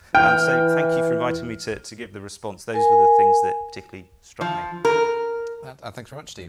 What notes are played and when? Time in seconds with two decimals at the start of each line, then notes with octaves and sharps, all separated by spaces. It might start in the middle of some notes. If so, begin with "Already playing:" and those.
0.15 E3 G5 F6
2.74 A#4 G#5
4.41 F3
4.85 A#4